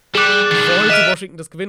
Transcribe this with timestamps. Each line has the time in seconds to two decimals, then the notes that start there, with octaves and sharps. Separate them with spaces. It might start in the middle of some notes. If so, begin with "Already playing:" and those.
0.15 G3 G#4 D6 F#6 E7
0.51 D#3 F3 A6
0.89 D#5 E5 F6 D7 D#7 F7